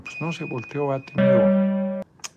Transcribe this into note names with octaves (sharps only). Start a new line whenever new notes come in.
D#7
G3 C#5 D#5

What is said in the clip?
Pues no se volteó, ha tenido